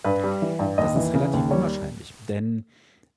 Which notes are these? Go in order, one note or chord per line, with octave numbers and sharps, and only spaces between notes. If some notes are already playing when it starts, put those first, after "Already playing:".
G2 B4
G3
E3
G2
D#2 D#5
E3
C#3
D#2
G3 C#5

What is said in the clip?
Das ist relativ unwahrscheinlich, denn